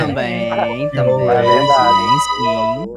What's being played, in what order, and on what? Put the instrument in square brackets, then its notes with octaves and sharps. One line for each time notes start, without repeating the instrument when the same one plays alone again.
[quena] D5
[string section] B5
[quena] D#6
E5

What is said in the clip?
Também, É também. É verdade. Também, sim.